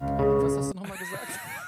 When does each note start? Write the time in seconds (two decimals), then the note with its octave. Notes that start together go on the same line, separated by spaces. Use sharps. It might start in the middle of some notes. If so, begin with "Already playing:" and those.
Already playing: C#2 F5
0.19 C#3